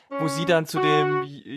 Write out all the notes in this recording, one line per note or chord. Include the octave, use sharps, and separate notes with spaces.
C#4
F#4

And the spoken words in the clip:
wo sie dann zu dem